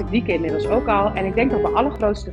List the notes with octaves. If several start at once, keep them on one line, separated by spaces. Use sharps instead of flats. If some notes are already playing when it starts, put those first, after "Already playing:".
F3
F4
G#4
D4
D2
E2
G#4
D2